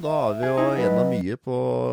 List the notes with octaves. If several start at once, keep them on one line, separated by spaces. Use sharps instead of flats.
E5
G#4
D#4 E4 G#4
F#3 B4 D#5